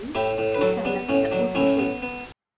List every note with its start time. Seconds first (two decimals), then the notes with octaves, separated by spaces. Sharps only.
0.15 A2 E4 G4
0.38 A2
0.54 B4
0.61 F#3 F#4 A4
0.85 B3 D4
1.09 A2 C#4
1.31 F#3 D4
1.55 A2 C#4 E4
1.79 B3
2.02 B3